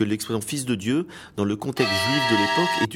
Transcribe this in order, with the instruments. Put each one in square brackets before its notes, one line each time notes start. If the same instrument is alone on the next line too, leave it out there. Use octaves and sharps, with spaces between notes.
[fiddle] G4 E5 [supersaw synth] A#5 G#6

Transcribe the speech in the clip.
l'expression fils de Dieu, dans le contexte juif de l'époque, est